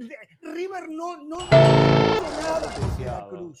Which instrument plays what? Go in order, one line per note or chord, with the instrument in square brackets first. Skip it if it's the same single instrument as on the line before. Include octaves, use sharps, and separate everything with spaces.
[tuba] A1 [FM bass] C#3 [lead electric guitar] A4 A#4 [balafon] E5